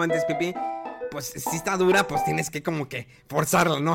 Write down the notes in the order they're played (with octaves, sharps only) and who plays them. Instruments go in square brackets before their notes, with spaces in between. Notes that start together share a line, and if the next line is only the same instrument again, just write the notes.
[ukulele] B4 E5
F5
E4 G5
A5
B4
E4 A5
G4 B4 A5
G5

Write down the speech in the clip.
antes pipí. Pues si está dura, pues tienes que como que forzarlo, ¿no?